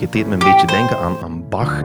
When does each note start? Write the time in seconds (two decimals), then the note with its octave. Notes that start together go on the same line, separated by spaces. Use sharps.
0.41 G4
0.69 C5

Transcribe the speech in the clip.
Het deed me een beetje denken aan, aan Bach.